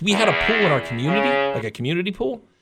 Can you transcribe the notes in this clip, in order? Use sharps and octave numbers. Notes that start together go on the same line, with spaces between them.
E2
C#3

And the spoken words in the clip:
We had a pool in our community, like a community pool,